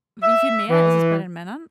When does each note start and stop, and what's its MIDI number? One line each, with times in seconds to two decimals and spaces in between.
0.23 0.64 76
0.70 1.16 52